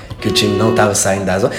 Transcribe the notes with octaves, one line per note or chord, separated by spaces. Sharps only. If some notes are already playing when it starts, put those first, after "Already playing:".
F#4